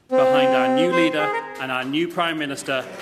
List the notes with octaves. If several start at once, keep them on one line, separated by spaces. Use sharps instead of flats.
C4
C5
G#4
A#4